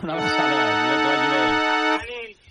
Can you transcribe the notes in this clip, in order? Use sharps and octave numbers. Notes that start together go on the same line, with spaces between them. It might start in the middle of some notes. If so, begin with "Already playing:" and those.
D#4 A4 F#5